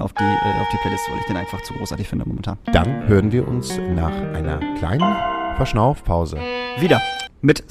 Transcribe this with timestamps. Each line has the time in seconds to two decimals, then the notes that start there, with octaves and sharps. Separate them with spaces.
0.17 A#4 G#5 F#6
2.68 A#3
2.84 A#2
3.01 D2
3.18 F1
3.42 C2
3.70 F#3
3.92 D#2
4.08 G3
4.23 D#3
4.44 C3
4.61 D4
5.00 C2 F5 C6 F#7
6.37 B3
6.87 G5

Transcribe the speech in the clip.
auf die, äh, auf die Playlist, weil ich den einfach zu großartig finde momentan. Dann hören wir uns nach einer kleinen Verschnaufpause. Wieder. Mit